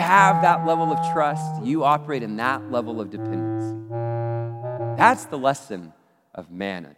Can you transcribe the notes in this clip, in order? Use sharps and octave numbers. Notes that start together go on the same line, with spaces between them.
E3
E3
D#3
C#3
D3
G#2
A2
A#2
B2
A#2
G#2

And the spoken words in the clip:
have that level of trust? Do you operate in that level of dependency? That's the lesson of manna,